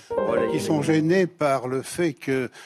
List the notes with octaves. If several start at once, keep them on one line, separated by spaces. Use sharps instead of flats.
A#4
G3 C5
C#5
G3 C5
A#4
G#2
E3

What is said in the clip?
euh, qui sont gênés par le fait que